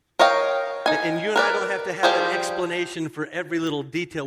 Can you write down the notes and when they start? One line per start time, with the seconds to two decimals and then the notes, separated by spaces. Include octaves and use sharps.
0.19 A#4 C#5 D#5 F5 G5
0.86 D#4 G#5
1.36 A#4 B4 D5
2.03 F3 G3 G4 G#4 C5